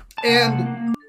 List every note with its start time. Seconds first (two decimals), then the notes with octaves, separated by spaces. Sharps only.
0.18 A5
0.28 C3 F#5
0.47 A#3
0.66 A#3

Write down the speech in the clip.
And